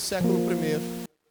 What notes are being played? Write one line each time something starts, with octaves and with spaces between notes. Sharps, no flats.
F3 A#3